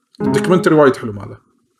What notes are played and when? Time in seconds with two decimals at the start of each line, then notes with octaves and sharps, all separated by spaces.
0.20 G#3
0.26 C3
0.32 G#3